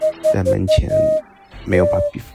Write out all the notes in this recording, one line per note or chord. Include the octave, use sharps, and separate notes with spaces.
D#5
D#5
C5
D#5
D#5
C5
D5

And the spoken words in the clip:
在门前没有把比